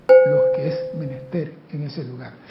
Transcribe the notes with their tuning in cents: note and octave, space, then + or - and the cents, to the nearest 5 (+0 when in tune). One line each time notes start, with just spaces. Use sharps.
C5 -25 G#5 -25